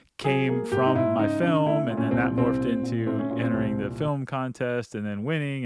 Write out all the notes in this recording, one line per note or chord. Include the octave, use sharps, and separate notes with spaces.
F#3 G#4
A#3
G#2 G4
D#4
G#2 E4
C#3 D#4
C#3 D4
A3 E4
A#2
C#4
C2 C4
C2 C4
A#2
A#2
A3 C4
C#4
A#2 C#4
C4
C2
A#2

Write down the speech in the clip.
came from my film. And then that morphed into entering the film contest and then winning.